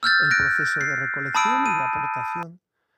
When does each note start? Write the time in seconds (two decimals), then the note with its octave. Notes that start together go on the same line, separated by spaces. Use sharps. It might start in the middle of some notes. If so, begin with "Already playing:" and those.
0.03 E6 F6 G6 A6
0.31 F#6 A#6 D7
0.81 C7
1.35 A5 B5 D#6 E6 D7
1.66 D#7